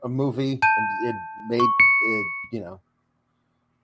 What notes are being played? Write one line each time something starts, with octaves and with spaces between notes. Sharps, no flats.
A5 G6 D#7
C#6
C#7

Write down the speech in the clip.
a movie and it made it. You know,